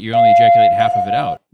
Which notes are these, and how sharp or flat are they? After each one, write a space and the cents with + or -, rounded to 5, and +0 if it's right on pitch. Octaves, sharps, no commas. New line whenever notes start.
F5 -20
F5 +40